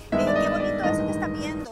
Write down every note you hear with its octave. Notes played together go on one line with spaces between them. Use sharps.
G2 D#3 G#3 B3 E5
D5
D#5
D5
A1 G2 D#3 G#3 D#5